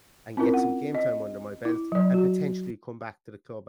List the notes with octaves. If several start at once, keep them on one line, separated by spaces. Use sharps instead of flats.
C4 C#4 E4 F4 A#4
F#5
D#5
E4
F#3 D5
F#4